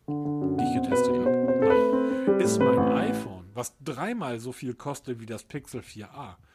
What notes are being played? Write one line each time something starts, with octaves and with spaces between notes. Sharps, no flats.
D3
D3
F#2
B2 F#5
C4
B2 B4
B2
B2 C5
C4
C5
C4 A4
B4
A3
C4
C4
G3
A2
C4 B4
A1